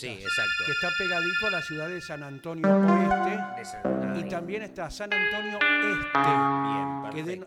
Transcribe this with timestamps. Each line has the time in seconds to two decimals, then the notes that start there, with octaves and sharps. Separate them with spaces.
0.25 F6 A6 D#7
2.64 G3
2.88 F4
3.11 F#5
3.85 C2
5.12 G#4
5.61 D4
6.15 C#3